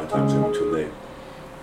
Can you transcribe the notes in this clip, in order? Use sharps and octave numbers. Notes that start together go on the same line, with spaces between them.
C#3 G#3 C#4 G#4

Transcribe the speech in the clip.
the time it's gonna be too late.